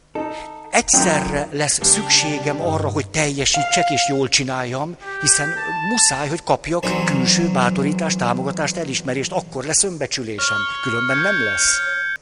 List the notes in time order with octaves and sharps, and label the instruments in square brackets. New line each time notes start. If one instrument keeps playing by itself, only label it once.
[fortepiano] D#4 [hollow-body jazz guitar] A4
[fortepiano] F#2 D#3 E5 [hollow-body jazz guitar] D4 F4 C#5 [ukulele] G#4 G5
[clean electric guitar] C#3 G3 A#3 [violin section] D4 G4
[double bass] G2 [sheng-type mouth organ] D#4
[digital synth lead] F5
[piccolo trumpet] G4
A5
[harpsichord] D3 E3 F#3 C4 D#4 G4
[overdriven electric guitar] C#5 [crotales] F6
[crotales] G6 G#6 C#7